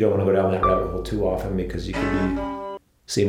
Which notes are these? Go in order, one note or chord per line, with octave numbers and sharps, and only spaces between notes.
G2
G#1 D6
F#3 G#3 A3 C#4
G3